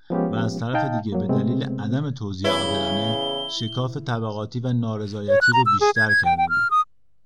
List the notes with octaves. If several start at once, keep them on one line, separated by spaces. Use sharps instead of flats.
F3 G#3 B3 C#4 F4 G4
D#4 D#5 F5 G5 A5
F#3 A#3
C3 G#3 A3 B3 C4
E2 C#3 E4 B4 C#5 E5 G7
C#5
F#6
A#5
E6
G#4
G#6
G#6
G5
G5
F6
D#6